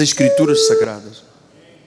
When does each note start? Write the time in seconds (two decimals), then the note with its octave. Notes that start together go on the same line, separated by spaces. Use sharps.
0.19 C#5
0.45 A4